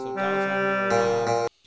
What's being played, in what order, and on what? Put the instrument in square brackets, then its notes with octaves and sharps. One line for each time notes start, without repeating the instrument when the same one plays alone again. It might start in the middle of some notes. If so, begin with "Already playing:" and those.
Already playing: [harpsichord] C3
[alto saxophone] G3
[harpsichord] A#2
A#2